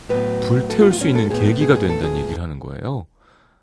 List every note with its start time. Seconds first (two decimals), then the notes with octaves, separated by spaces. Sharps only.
0.09 A2 F#3 B3 B4
0.70 A4
0.81 F4
0.91 F4
1.01 C#4
1.15 A4
1.30 A2 F3 B3 G#4
1.46 A4
1.61 G#4
1.76 G#4
1.89 A4
2.03 G#4